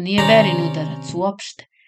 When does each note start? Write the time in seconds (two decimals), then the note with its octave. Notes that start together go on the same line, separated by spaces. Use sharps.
0.18 C3 D#3 C#4 G4 D5 A#5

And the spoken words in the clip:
nije verin udarac, uopšte.